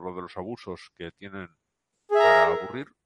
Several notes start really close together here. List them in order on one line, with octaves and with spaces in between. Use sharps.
G#4 E5 A#5 A#4